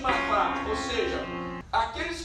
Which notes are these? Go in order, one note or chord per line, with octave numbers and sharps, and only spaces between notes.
F#3 C#4 F4
C4
C4
C4
F3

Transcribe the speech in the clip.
matar, ou seja, aqueles